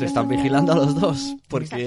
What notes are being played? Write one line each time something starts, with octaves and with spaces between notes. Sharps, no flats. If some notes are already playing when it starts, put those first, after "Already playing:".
Already playing: C#4
D#3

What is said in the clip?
os están sociales. vigilando a los dos porque Exacto.